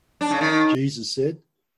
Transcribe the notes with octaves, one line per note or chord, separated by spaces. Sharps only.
D4
C#3
D#3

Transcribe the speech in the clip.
Jesus said,